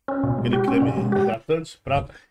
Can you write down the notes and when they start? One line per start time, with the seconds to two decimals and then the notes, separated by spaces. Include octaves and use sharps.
0.08 C#4
0.23 B2
0.38 G#3
0.53 G4
0.68 C#4
0.82 B2
0.97 G#3
1.12 G4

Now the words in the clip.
Aquele creme hidratante pra,